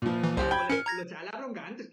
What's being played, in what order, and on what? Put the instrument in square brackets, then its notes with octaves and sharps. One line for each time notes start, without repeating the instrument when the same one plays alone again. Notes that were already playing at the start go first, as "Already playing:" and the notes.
[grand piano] A#2 F3
[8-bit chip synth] E3
[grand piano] F#1 G4 C5 [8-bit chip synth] C2
[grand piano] G5 B5 G#6
[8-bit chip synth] C#4 A#4 [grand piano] F6 C#7
[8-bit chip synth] A#5 G#6 A#6